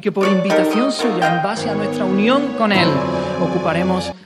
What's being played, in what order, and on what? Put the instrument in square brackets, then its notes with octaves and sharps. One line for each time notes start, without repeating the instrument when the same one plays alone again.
[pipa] D4 C#5 D5
D#4 G4 A4 A#4
B2 D#5
D#3 F#3 A3 A#3
C5 D#5 F5 G5
[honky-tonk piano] G#1 [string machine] B3 C#5
[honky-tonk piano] G1 C5 [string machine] F2 D5 G#5 [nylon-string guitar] F#3 D4 E4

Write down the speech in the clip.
que por invitación suya, en base a nuestra unión con Él, ocuparemos